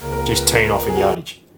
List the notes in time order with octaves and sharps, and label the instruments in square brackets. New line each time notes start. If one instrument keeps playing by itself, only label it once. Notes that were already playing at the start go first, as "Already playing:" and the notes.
Already playing: [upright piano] C#2 A#3 [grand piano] A#4
[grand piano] A#4
B4
A#4
G#4
F#4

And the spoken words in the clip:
just teeing off in yardage.